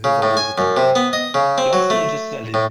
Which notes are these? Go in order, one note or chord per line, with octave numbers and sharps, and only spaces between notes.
C#3
A2
G#5
F#2
C3
B3
D#5
C#3
C4
F#3
A3
A2